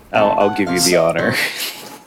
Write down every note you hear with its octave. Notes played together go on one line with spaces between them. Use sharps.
F2 D#3 A3 A5
F#5
F2 C3 F5
D#5
C3 D#3 F#3 C5